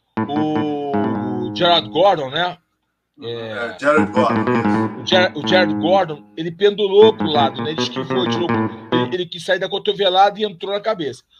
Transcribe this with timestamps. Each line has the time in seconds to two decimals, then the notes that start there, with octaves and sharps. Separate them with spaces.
0.17 A2
0.36 A2
0.55 A2
0.94 G#2
1.04 A2
1.15 G#2
3.97 G#2
4.16 A2
4.30 A#2
4.36 A2
4.47 B2
4.55 A#2
4.65 G#2
4.74 A2
5.12 A2
5.44 A2
5.50 G#2
7.02 A2
7.20 G#2
7.35 A#2
7.40 A2
7.59 A#2
7.78 B2
7.96 C3
8.10 C3
8.16 B2
8.26 A#2
8.35 A2
8.49 A#2
8.54 A2
8.92 B2